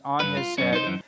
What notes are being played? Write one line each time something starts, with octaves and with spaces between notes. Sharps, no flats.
G2 B4
F4
F#2 C#4
D#4 C5
F#2 E3